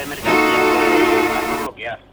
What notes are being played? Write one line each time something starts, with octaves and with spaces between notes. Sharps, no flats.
A#3 D#4 F4 F#4 A4